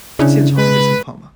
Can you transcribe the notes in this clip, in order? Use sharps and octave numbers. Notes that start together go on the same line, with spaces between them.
C#3 D4 E4
G#3 B4